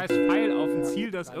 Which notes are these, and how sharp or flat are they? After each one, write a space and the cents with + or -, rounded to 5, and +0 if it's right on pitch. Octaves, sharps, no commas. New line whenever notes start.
D4 +0 F4 +0 B4 +0